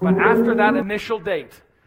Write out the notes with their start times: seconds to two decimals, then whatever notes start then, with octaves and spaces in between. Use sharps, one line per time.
0.01 F#3
0.09 G3
0.17 G#3
0.25 A3
0.33 G#3 A#3
0.67 C#4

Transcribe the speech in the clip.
But after that initial date,